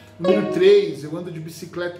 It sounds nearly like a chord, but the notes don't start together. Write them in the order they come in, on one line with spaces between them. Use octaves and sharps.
C#5 F#4 D#4